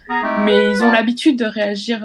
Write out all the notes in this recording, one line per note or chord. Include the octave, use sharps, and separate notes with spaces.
B3 G#4 A#5
G#3 A3 C4 D#4 E4 G4
B4
B3 F4 D5 F5 A5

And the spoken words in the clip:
Mais ils ont l'habitude de réagir.